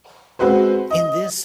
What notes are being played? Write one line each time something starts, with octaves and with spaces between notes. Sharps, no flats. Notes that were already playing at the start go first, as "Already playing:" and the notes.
G#3 C4 F#4 B4 C5
D#5